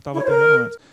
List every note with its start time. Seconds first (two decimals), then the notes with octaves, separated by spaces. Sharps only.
0.14 E4
0.19 C#5
0.24 C5
0.30 A#4